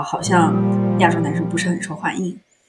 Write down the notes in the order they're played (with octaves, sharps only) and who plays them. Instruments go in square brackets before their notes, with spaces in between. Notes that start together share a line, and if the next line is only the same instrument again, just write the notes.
[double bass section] A#2 F3 G3